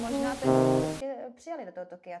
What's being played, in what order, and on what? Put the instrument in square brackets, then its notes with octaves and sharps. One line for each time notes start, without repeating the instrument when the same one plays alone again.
[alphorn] C#4
[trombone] C3 [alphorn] D#3